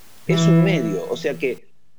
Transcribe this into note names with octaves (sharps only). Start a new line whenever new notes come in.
E3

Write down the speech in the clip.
es un medio, o sea que